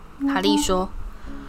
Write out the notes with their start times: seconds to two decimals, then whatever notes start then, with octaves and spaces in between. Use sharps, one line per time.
0.21 C#4
0.44 D4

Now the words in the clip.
哈利说